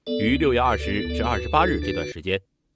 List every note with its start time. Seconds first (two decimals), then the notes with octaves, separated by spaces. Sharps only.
0.07 B3 A4 D5
0.26 D2
0.47 D2
0.65 D3 F#4 B4
0.80 A4 D5
0.85 B3
0.95 E4 A4
1.05 D2
1.10 A4 D5
1.24 A3 F#4 B4
1.43 D2
1.54 E4 A4
1.62 D4
1.82 D3 F#4 B4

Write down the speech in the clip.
于六月二十日至二十八日这段时间。